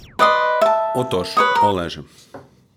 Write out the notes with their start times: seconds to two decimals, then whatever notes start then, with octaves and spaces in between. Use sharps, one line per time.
0.19 B4 D5 D#5 C6
0.61 E5 A5
1.37 B4 C#5 D#6
1.55 A#4